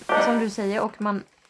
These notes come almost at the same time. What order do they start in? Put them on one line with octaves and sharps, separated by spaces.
G4 D4 D#4 B3 G3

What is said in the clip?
som du säger, och man,